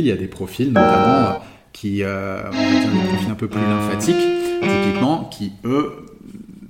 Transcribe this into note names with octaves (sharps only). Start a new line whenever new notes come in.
D#2 G#2 F#3 A#4 D5 G5 E6
C4 D#4 E5 G#5 A#5 C7
G2 F#3 A#5
G#2
F4
G3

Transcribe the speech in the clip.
Il y a des profils notamment euh, qui, euh, on va dire des profils un peu plus lymphatiques, typiquement, qui eux